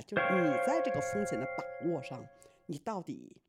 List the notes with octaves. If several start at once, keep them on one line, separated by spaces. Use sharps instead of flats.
C5 C#5 F5 G5 C#6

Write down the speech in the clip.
就是你在这个风险的把握上，你到底？